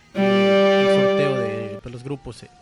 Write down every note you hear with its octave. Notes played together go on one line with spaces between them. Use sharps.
G3 D5